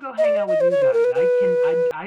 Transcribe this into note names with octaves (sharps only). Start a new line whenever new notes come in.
D#5
D5
D#5
D#5
C5
C#5
C5
A#4
B4
B4